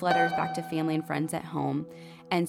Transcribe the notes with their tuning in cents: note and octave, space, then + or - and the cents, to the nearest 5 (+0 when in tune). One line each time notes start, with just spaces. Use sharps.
G5 -45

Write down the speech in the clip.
letters back to family and friends at home. And